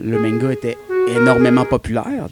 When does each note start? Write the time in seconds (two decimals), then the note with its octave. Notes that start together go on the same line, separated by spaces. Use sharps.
0.13 G#4
0.89 F#4
1.14 A#4
1.39 G#4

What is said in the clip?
Le manga était énormément populaire.